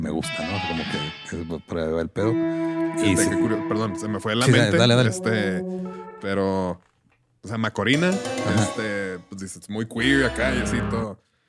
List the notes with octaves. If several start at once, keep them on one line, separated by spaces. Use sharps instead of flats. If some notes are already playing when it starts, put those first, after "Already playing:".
E4
B3
C#4
D2
A4
E3 E4
F#3
A4
D5
B3
C4
D#3
C#4
C2 B3 E4 F#6 A6
C2 G#2 D#3 F3 G3 G#3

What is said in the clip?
me gusta, ¿no? O sea, como que es va el pedo. Y Fíjate sí- qué curioso. Perdón, se me fue la Sí, dale, mente. dale, dale. Este, pero, o sea, Macorina, Ajá. este, pues dices, muy queer acá y así todo.